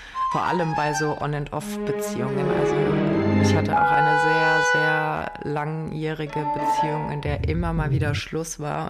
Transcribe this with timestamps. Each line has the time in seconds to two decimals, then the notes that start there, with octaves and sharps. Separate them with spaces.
0.15 C6
0.30 B5
0.43 A#5
0.58 G#5
0.75 A5
0.93 G5
1.56 G#3
2.31 E4 F#4 G#4 D5
2.70 D3 D#3 G3 D#4 E4
3.05 G2 G#3 C4 A5 C7
3.73 B4 G#5 F6
6.26 A3 C#5
6.38 D4
6.59 A3 B3 C4 D#4 G4 A4
6.77 A#3 B3 D5 G#5 A#5
7.26 D2
7.40 E2
7.56 G#1
7.77 C3
7.94 F2
8.06 G#2